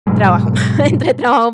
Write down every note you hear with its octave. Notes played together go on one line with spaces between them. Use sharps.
G#2 B2 F#3 G#3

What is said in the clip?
trabajo, entre trabajo,